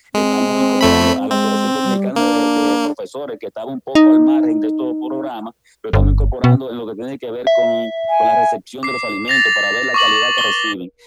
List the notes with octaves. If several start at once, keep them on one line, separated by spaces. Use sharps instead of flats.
G#3 C4
F2 A3 B5
G#3 C4
G3
A#3 D4
D#4
G1
B2
E5
G#5
D6 C7
A6 A#6 F7
C#6 D6 F#7
C#6 G7